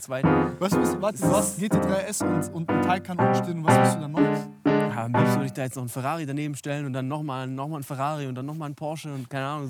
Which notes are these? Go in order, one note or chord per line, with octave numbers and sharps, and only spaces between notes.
F2 D#3 B3 F4 G#4
F2 D#3 B3 F4 G#4
F2 D3 G3 C4 D#4
F2 D3 G3 C4 D#4
G2 D#3 B3 F4
G2 D#3 B3 F4
B2 G3 C4 G4
B2 G3 C4 G4
D3 G#3 D4
D3 G#3 D4
B2 G3 B3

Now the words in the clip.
zweiten. Was willst, warte, Es du hast ist- GT3S und, und ein Taycan unten stehen und was willst du dann noch? Ja, am liebsten würde ich da jetzt noch einen Ferrari daneben stellen und dann nochmal noch mal einen Ferrari und dann nochmal einen Porsche und keine Ahnung.